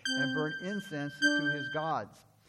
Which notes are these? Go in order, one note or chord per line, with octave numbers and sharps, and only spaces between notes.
C4 G6
D4 G6